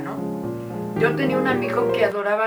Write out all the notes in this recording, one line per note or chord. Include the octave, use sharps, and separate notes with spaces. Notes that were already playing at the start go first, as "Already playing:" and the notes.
Already playing: C#3
F3 G#3
A#2
F3 G#3
D#3 G4
G4
G3 A#3
G#4
A#2 G4
C#5
F3 A#3 A#4
C5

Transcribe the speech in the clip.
¿no? Yo tenía un amigo que adoraba